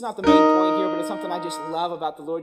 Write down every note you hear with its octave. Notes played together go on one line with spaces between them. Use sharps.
D#4 A#4